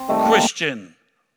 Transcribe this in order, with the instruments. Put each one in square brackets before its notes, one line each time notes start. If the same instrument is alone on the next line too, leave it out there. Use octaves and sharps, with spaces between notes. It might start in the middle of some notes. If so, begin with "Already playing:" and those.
Already playing: [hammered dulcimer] C4
C3 D#3 G3 A3
A#3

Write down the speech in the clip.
Christian